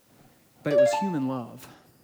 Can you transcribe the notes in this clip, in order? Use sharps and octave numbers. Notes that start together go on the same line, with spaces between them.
D5
C#5
F5
A5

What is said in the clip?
but it was human love.